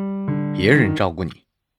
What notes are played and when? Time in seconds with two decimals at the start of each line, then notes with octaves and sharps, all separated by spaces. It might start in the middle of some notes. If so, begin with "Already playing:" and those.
Already playing: G3
0.28 D3
0.74 D#3